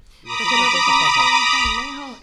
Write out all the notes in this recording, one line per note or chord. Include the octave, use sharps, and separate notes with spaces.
A#5 B5 D6 D#6